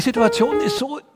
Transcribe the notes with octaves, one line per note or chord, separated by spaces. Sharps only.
A#4
G#4